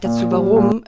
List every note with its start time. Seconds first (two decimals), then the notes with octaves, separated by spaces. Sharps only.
0.05 A#2
0.31 G3
0.56 A#2